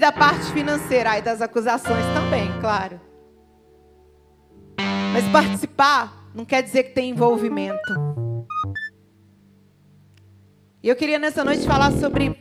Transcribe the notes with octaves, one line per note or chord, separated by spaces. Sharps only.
F1 C#2 D#3
F2 A#2 C4 D5 F5 F6
G2 G3
D#3
G#4
D4
D#5
F#6
D3
A#2
D#6
G2
A6
E1
D#1 C#2
G#1 D#3